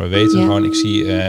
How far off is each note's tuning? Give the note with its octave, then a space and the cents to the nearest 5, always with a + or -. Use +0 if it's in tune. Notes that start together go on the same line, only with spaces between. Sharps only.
E4 -45